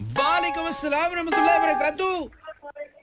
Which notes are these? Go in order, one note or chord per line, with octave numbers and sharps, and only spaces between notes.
C#5 G#5
G4 G#4 G#5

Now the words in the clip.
वालेकुम अस्सलाम रहमतुल्लाहि व बरकातहू।